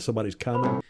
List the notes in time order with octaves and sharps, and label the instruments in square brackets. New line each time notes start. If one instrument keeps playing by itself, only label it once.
[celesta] B4 C5 B5
[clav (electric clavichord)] C2 A2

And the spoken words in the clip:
somebody's coming.